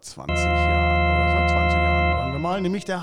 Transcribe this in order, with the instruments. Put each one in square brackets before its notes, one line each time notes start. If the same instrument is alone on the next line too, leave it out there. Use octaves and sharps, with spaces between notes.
[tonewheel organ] D#2 F3 D#5 F5 C6 E6